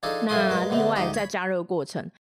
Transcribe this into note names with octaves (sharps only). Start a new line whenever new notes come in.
F3 D4 D#4 G#4 A4
F#2 F3 A3 A4 C6 D#6
G2 G#3 A#4
B2 D3 G#3 A3
D2 G#2 G4 D#5
C#5 B5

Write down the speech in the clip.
那另外在加热过程，